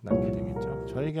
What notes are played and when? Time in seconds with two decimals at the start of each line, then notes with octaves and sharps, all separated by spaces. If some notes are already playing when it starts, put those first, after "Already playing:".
0.10 C2 A#2 F3 C#5
0.56 A#4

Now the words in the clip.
남게 되겠죠. 저에게